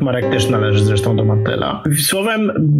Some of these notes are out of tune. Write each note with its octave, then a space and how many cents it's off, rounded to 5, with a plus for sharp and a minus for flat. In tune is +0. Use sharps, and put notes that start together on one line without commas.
G3 +0 C4 +35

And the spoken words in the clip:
marek też należy zresztą do Mattela. Słowem,